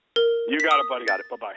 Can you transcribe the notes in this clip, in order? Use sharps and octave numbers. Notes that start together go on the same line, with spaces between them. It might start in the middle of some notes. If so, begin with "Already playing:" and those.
A#4
B6
D#6
A6